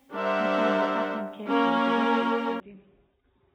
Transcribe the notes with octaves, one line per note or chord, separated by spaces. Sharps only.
G3 D4 A#4 C5 E5 F#5
A#3 C#4 A#4